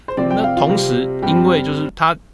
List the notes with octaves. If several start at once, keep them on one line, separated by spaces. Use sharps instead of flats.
C5
C3 F3 C4 D5
G5
F5
F4
C3 G3 C4
G2 G3 C4 G4